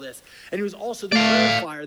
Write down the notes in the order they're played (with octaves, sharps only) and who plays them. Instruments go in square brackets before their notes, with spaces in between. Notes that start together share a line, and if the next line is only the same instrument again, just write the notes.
[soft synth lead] A3 [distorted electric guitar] D5 F5